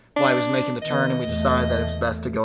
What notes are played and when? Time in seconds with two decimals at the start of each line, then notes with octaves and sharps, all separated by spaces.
0.16 D4
0.82 D#3 B3 D#5
1.28 E2 A3